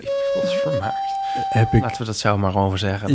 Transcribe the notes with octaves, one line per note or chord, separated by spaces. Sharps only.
C#5
G5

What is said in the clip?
vermaakt. heb ik... Laten we dat zo maar over zeggen.